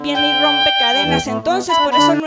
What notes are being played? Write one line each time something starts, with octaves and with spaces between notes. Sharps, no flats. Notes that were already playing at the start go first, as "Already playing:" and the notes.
Already playing: D3
G5
G3
E2 E3
A2 A3
A3
B2 B3
E4 B5
D4
B3
D3 D4 B5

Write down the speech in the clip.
viene y rompe cadenas, entonces por eso no